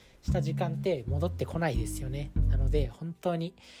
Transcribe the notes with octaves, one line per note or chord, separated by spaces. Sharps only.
C#3 G#3
F2
D#4
G1 D#4
F#1 F2